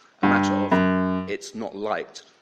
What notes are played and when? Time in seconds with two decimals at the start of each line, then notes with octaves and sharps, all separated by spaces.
0.23 G2
0.71 F#2